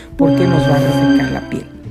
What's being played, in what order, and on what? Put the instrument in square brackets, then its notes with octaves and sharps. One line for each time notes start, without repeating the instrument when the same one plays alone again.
[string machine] C3 G6 [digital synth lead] C#4